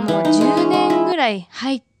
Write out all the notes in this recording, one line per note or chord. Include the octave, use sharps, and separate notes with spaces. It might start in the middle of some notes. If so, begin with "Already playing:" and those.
Already playing: A#3
E3
D#4
G#3
C#4
G#3
E4